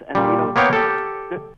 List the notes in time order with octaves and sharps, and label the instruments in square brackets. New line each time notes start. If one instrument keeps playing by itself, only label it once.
[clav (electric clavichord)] A#2 G3
A#3 B3 C#5 F5 G5
G4 A4